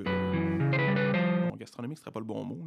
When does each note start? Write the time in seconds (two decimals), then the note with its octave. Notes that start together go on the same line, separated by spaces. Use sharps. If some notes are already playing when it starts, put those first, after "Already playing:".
0.06 F#2 B4
0.33 E3
0.60 C#3
0.73 C5
0.79 B4
0.87 G3
0.96 B4
1.14 F3 C5